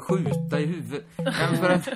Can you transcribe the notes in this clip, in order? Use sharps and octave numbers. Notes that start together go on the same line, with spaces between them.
E3
C#3
E3
E3
E3
C#3 E3